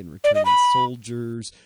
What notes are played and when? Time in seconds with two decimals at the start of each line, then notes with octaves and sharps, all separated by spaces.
0.24 D5
0.35 D#5
0.45 B5